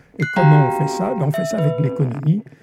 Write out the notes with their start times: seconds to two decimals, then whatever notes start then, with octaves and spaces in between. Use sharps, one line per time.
0.20 F#6 C7
0.36 F#4 G4 F5 G5 A#5
1.34 E5
1.58 B4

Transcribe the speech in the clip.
Et comment on fait ça? Ben, On fait ça avec l'économie,